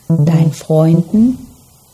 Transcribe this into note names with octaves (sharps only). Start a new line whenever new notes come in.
E3
D3
E3
E3